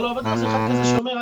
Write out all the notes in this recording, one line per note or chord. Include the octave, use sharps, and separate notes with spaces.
A2
A#2
A2
B2